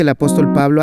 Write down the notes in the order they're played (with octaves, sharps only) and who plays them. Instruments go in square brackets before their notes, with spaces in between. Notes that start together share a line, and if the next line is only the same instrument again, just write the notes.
[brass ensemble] F#3 C4 D#4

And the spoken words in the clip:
el apóstol Pablo